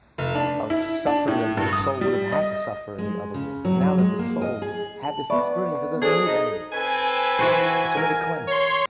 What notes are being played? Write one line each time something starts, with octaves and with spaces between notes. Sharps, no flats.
F1
D4
E4
D4
A2
G2
D#6
G3
D#5
G#3
C#3
F#3
F#3
G#3
A#3
D#5
G#4
A5 F#7
B3 D5 E5 B5 C#6
F#3 D4 G#4 A4 C5
D#4
C4 A4 B4 G#5
E3 F#4 C5
A#4
C#5 C6